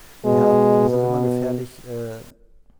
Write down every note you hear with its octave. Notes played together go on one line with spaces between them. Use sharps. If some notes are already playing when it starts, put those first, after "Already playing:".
B2 G#3
B3